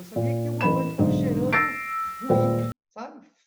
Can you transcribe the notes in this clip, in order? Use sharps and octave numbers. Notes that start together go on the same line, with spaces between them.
A#2
A1 A#4 B5 E7
B1 G#2 D3
E6 A6 A#6 C7 D7
D#1 A#2 G#3 B4 C5 G5